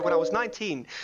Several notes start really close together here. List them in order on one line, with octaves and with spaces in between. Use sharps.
C5 D#5 D4 B4